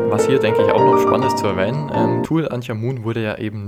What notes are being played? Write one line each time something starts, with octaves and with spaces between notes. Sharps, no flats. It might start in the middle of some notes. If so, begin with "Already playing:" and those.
Already playing: A#2 F3 A3 C4 A#4
A4
A#4
C5
A5
C3 G3 A#3 D4 A#5
D6
D6
A#5
C3 F3 A#3 D4 A5